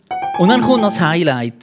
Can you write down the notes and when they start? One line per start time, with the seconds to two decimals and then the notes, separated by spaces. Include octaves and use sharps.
0.11 F#5
0.22 G5
0.34 G#5
0.46 A2 F3 A3 A5
0.62 G#5
0.78 G5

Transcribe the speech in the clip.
Und dann kommt das Highlight.